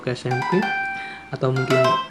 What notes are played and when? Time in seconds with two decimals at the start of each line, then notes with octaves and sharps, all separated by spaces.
0.31 G5
0.42 B5
0.52 A5
0.62 G5
1.56 F5
1.70 E5
1.84 C5